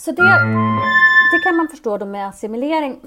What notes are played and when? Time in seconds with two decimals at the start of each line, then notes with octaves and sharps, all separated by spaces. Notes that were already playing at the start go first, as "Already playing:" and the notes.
0.20 A2 F6
0.55 C6
0.83 A6